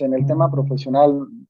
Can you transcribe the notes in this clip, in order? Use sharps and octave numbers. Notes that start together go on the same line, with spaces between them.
C#3